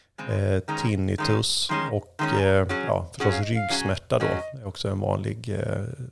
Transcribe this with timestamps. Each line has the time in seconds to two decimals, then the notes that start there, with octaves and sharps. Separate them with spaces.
0.18 C#3 G#3 C4
0.68 D#3 G#3 C#4 A#5
1.18 D#3 G#3 C#4 C6
1.69 D#3 G#3 C#4 C6
2.19 D#3 G#3 C#4 C6
2.32 A#5
2.39 G#5
2.44 A#5
2.69 F#3 C#4 G#4
3.19 F#3 C#4 G#4 F#5
3.31 F5
3.43 D#5
3.55 F5
3.70 F#3 C#4 G#4
4.20 F#3 C#4 G#4 D#5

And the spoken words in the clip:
eh, tinnitus och Eh, ja, förstås ryggsmärta då är också en vanlig, eh,